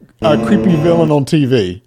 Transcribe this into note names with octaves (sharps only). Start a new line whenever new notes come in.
A2 D3 A3 C4
A#2
A2
A#2
D3 A3 C4
A2
A#2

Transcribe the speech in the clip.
uh, creepy villain on TV?